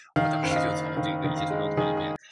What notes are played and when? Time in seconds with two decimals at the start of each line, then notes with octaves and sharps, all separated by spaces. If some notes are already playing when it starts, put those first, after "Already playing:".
0.16 D#3 F5
0.43 F#1
0.51 F5
0.56 D#5
0.70 F#1
0.97 D#3 F5
1.24 D#3
1.37 F5
1.50 G#3
1.77 D#3 G#4
1.97 G#4